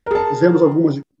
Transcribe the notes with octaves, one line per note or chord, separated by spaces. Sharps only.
G#4 A#4 A5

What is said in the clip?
Fizemos algumas